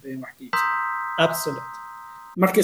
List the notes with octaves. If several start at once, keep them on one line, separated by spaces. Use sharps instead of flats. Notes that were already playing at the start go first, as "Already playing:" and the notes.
A#5 C6 D#6 E6 G6 B6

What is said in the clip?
dayan wax ka iibsadaan. Absolute. Marka